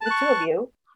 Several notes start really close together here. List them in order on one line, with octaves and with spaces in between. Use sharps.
A5 F#6 C#6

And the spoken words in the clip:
the two of you